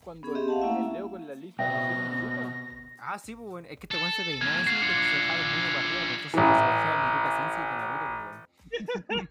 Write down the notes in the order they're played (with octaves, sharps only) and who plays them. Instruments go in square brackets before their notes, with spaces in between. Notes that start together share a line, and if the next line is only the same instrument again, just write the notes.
[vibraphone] B3 C#4 G#4
C4 G4 D#5 E5
F5 F#5 A5
A3 A#3 C#4 E4 E5
[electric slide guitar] B2 B3 C4 [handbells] D5 E5 G5 [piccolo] A#6
[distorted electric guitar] A4
[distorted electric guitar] E2 A2 [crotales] G#6
[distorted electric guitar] F#4 F5 [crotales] G#6 C7
[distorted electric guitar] D4 F4 [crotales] C#7
[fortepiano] A1 E3